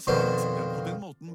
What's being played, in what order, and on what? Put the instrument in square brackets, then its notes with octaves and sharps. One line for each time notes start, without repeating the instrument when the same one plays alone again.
[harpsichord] F2 B2 D#3 D4 C5